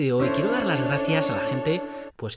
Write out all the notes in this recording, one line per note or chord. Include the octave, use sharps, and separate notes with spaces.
C#4 D4 E4 A4 C5 C#5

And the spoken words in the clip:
de hoy, quiero dar las gracias a la gente pues